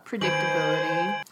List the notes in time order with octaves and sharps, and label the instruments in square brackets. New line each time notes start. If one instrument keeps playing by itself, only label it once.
[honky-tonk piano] D#3 B4 [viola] C5 [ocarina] G#5 [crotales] G#6 D7 F#7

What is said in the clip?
predictability.